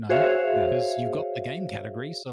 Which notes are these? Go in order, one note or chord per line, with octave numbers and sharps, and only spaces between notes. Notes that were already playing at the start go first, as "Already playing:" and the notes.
F#4 G#4 C5 C#5 E5 F5